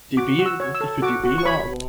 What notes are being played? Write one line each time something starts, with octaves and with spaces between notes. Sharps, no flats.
F#4 D6
F#4
E6
C#5
E6
A4
F#4 D6
F#4
C#6
C#5 B5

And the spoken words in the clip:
DB, richtig für DBler, aber.